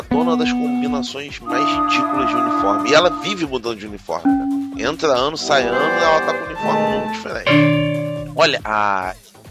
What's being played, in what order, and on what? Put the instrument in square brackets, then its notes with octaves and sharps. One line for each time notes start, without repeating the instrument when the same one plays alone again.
[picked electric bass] B3
[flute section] D4 E4 F5 D#6
[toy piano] C#4
[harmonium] E3 G3 B3
[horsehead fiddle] C5 D5
[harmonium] B2 D#3 G#3 [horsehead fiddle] A3 A5
[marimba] B2 D#3 D4 [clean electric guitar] C#5 D5 C6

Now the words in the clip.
dona das combinações mais ridículas de uniforme. E ela vive mudando de uniforme, né? Entra ano, sai ano, ela tá com um uniforme novo diferente. Olha, ah,